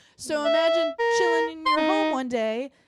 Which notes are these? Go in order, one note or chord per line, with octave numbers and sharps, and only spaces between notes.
E5
A#4
C6
D#4